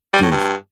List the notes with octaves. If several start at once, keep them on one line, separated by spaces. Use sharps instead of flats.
G3
A2
G2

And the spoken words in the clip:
durch.